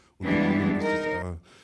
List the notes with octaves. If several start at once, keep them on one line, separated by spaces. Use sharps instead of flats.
E3 G3 G#3 B3 D4
D#4 A#4